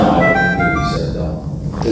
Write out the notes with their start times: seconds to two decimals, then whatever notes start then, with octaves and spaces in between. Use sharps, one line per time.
0.20 E5
0.35 G5
0.59 F5
0.76 D6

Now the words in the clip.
I don't think he said though.